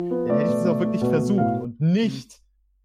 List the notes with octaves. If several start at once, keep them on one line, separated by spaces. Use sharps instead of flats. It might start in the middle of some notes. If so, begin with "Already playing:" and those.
Already playing: F3
B3
A3 D5
B2
A3
A3
B2
B2
A2 F5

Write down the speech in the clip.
dann hätte ich das auch wirklich versucht und nicht mhm.